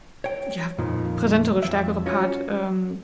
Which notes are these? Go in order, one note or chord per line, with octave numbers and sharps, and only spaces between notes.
C#5 G5
F2 A#2 D#3 F3
F2 F3 E5
C#4 F4 F#4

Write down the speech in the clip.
ja, präsentere, stärkere Part, ähm,